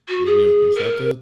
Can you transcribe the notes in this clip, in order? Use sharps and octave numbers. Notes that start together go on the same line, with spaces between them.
F#4
G#4
A#4